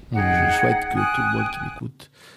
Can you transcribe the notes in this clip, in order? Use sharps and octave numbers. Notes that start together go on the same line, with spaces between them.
D#4 G#4 F#5 G5
G5 G#5 D#6 F#6